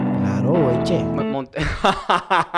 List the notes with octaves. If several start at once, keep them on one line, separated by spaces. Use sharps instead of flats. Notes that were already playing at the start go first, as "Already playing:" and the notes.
Already playing: C3 G3 B3 D4
E2 B2 A3 E4
A3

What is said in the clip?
Claro, eche. Monte...